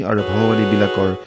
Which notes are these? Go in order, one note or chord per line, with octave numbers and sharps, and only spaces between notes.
D#4 F#4 G#4 A4 B4 C#5